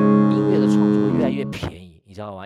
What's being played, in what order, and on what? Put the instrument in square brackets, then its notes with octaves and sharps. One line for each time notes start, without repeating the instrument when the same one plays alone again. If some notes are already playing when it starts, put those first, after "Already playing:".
Already playing: [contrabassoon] G#2 [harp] C#3 G#3 C#4
[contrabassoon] E2